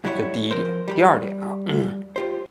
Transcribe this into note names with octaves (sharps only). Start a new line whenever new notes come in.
G#2 F#3 G3 E4 C5 C#5
F2 A#4 C5
G3 G4 B5
F4 G4 C5